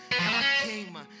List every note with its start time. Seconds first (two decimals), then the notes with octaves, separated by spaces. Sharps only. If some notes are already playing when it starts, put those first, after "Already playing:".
0.12 B3
0.19 F3
0.26 A3
0.33 A#3
0.41 C#4